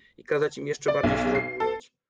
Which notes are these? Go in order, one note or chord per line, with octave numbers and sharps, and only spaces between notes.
D5
B1
C7
A4